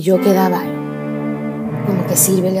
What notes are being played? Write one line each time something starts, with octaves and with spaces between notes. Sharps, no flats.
G3 B3 C4 A4
D2 D4
B2 D3 D#3 G#3 A3